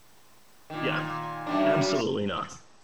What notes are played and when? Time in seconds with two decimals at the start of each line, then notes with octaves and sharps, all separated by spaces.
0.70 A#2 D#3
1.47 F#2 G3 D4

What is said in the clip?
Yeah. Absolutely not.